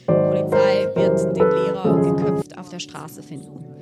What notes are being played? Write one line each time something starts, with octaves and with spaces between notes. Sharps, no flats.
G#1 G#2 D#3 F#3 C5 D5
A#4 C5
F#2 C#3 E3 G3 A#4 C5
A#4
A4 B4
G#1 F#2 C#3 F3 G#3 A4
G#4
G#4